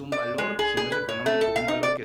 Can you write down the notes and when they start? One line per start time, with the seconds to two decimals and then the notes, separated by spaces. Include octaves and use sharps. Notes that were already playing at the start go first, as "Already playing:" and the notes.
0.12 D5
0.38 G#3
0.59 G#4
0.77 G#4
0.92 B4
1.09 C#5
1.26 A3
1.41 A4
1.56 F5
1.68 D#4
1.83 D5